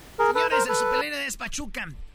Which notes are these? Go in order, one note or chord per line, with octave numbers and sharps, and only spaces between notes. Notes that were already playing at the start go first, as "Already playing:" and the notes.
G#4 A#4
A4 B4
A#4 C5
A4 B4